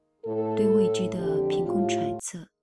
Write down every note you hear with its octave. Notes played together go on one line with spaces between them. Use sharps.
A2 A4
A2
F2 D3 G4
A2 F4